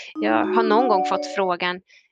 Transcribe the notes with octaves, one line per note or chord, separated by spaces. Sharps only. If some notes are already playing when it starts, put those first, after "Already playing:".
D#4
F#4
D4
F#5
D5
C#5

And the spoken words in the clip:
jag har någon gång fått frågan